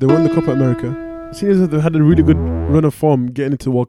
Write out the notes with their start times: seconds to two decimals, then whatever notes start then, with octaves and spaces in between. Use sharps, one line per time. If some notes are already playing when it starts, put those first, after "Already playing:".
0.09 E4
2.12 E2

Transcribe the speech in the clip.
They won the Copa America. It seems that they had a really good run of form getting into the World